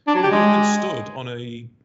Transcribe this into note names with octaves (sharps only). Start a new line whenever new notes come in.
D4
F#3
G4
G#3